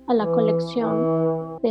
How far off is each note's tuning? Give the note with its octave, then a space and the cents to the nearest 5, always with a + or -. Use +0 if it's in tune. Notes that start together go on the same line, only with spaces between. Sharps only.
E3 +20
E3 -25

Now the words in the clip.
a la colección de